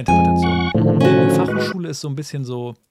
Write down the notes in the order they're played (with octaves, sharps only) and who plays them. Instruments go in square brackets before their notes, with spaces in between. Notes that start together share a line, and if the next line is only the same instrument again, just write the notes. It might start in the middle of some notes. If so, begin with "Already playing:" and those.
[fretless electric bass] F2 F3 G#3 [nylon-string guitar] G#5
[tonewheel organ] F#5 C#6
[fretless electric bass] A2 D#3 [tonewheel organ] D3 F3
[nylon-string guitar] C#4 F#4
[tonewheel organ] G#3 F#4 B4